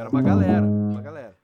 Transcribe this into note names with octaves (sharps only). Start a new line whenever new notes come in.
C3
G2
F#2
G#2